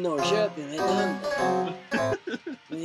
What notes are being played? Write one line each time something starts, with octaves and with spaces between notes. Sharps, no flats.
C#3 F3 F4
B2 G3 D#4
D4
C#4
D4
C#4
C#3 F#3 C4
C#4
A2 C4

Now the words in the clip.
Norrköping. Vad heter han då? En